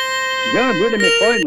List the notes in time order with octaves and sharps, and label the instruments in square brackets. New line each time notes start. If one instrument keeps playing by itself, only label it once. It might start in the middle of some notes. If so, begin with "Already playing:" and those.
Already playing: [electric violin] C5 [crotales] A#6 G7
[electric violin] A#4 [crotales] A#6 F7